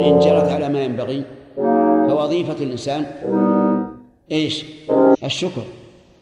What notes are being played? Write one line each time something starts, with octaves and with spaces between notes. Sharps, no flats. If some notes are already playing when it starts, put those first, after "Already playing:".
Already playing: F#2 D3 F3
C#3 F#3 A#3 D#4
C2 B2 G3 B3 D#4
C2 C3 D#3 G#3 C#4